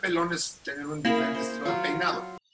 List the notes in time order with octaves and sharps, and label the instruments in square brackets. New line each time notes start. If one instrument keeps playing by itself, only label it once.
[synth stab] A#3 E4 [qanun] C#4 G#4 B5
[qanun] C5
F#3 F4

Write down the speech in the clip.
pelón es tener un diferente estilo de peinado.